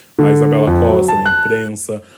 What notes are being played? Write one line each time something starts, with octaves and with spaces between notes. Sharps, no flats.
D3
F2
F#3
A5
F#6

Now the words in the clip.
a Isabela Costa na imprensa,